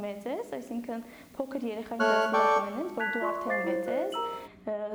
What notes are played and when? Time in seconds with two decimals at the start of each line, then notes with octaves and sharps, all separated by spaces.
2.00 A3 C#5 F6 F#6
2.33 A4 D5 G5 C#6
2.99 A5 F#6 G#6 B6 F7
3.21 F4 D5 E5 C6 C#6
3.47 C5 F5 D6 A6 C7
3.64 E4 F4 C5 C#5
3.87 C5 D5 E5
4.12 A#4 A#5 E6 F#7